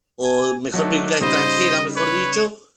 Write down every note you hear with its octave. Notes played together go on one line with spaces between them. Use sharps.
G#5
F#3 A3 D4 D#4
C#3 G3 D#4 C5 D#5
B4 C#5